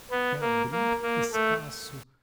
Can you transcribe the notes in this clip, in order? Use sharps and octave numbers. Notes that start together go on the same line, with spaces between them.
B3
A#3
A#3
A#3
A3